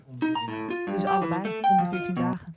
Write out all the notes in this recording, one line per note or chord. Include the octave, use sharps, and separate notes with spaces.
D#4
A#5
A2
F4
G2
G4
E3
A3
G5
F3
F4
B2